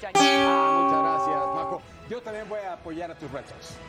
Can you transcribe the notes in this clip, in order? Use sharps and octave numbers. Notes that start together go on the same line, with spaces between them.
C#4 G4